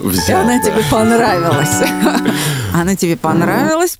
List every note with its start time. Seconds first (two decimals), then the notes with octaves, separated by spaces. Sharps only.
0.18 A4 G#5
0.96 F4 G#4
1.27 C#3 F4 E6
1.53 F#3 D4 B4 F#5
3.26 G2 C#3 G3 G#3 E4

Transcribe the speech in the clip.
взял и она да. тебе понравилась. она тебе понравилась,